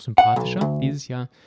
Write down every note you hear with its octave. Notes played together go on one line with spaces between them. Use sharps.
F#5
B1
D2